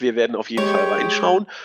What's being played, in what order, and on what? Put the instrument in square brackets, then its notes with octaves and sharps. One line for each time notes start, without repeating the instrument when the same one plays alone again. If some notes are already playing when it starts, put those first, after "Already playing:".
[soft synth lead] G#3 [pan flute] G4 [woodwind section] G#4 G5 [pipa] C#5